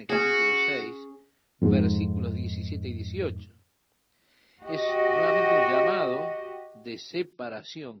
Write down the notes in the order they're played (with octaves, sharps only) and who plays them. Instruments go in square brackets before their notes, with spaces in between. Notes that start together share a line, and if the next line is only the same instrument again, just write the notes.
[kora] C#4 G#4 [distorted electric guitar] F#4
[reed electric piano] F2 G#2
[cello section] F#4 G4 D#5